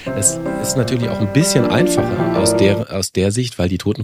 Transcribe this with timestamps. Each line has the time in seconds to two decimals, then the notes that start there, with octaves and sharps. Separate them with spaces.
0.06 C3 C4
0.26 E3
0.45 G3 C4
0.64 C3
0.82 A#2
1.02 G3
1.21 G3
1.41 G3
1.59 F3 A#3 D4
1.78 F3 D4 F4
1.97 A#2 G4
2.08 F4
2.16 F3 E4 G4
2.35 A2 A#4 D5
2.54 F3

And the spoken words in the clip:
Das ist natürlich auch ein bisschen einfacher aus der aus der Sicht, weil die Toten